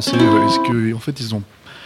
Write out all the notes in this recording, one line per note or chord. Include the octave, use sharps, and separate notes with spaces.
C#4
C4
E4